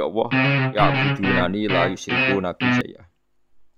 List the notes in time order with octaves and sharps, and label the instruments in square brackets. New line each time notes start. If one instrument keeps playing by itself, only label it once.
[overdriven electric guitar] C3
C#3
C3
D3
C#3
C3
C#3
B2
C3
B2
C3
B2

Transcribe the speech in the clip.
Allah ya budunani la yusyriku nabi saya